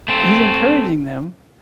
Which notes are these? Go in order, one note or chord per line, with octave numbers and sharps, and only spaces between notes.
A3 C4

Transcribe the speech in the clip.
he's encouraging them